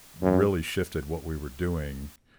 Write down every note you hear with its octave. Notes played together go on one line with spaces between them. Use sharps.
F#2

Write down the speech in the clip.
really shifted what we were doing